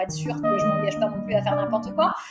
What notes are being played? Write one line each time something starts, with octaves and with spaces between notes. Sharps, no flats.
D#3
D4
A#3 D#5
D#3
D4
A#3
G3
C3
D4 D5
A#3
G3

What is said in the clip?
être sûr que je m'engage pas non plus à faire n'importe quoi.